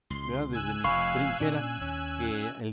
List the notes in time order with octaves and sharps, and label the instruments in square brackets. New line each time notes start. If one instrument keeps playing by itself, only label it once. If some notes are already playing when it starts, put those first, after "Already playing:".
[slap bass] C#2 [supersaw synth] C6
[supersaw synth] G#5 E6 F#6
[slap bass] F1 F3 [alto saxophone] F5 [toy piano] B5 C#6
[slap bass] A#2 C#4 [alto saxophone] D4
[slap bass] D#2 [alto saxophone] C#4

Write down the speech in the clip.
¿verdad? Desde mi trinchera, que el